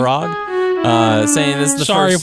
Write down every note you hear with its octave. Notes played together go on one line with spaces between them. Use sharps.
G#4
F#4
E4
D4
C#4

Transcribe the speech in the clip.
Parag. Uh, saying this is the Sorry first.